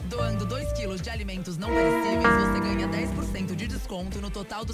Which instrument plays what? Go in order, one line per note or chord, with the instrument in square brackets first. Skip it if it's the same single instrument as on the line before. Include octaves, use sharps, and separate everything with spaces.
[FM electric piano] A1 D5
[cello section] A#3 E4 A#4
[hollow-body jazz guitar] G2 G3 D4 [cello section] E3 [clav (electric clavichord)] A#3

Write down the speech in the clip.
Doando 2 quilos de alimentos não perecíveis, você ganha 10% de desconto no total do